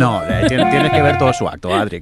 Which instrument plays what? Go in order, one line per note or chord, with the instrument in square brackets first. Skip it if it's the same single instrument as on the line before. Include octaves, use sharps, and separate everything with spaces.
[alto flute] E5
[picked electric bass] C2 A2 C3
[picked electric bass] F#3 A3 [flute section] F4 F#5 [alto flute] F5
[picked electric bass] F#2 C3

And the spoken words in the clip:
No, eh, tien- tienes que ver todo su acto, Adri.